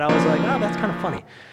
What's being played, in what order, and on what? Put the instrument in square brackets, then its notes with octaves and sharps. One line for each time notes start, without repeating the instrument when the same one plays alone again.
[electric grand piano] C#3 E3 F3 A#3 C#4 D4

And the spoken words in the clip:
I was like, Oh, that's kind of funny,